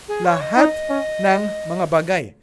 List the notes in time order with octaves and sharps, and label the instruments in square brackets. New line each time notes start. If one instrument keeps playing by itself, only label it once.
[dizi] G#4
C#5
D#5
[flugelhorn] D#4
C#4